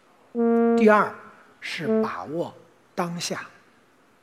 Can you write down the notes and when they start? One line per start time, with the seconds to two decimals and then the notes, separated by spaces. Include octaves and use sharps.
0.37 A#3
1.87 A3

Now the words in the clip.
第二是把握当下。